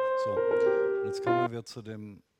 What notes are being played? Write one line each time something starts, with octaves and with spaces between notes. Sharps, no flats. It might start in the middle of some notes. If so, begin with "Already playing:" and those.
Already playing: C5
A#4
A#4
G4
F4